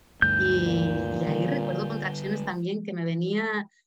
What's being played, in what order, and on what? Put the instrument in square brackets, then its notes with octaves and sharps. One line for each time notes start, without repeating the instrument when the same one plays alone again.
[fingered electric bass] D2 G2 A3 [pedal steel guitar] G6
[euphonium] A#2
[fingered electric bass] D3 G3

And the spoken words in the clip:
Y, y ahí recuerdo contracciones también que me venía